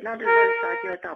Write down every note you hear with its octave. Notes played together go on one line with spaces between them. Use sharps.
A#4